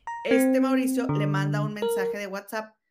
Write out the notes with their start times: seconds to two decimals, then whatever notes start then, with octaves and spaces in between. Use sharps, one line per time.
0.07 A#5
0.31 C4
1.09 D3
1.82 A#4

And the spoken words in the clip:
este Mauricio le manda un mensaje de WhatsApp